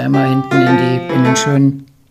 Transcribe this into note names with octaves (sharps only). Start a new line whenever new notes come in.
G4
F4
F3
E3
A3